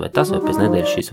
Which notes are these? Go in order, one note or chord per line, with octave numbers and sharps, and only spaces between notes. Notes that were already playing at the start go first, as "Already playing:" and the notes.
F#4
G3
D#4
D#4
F3
D5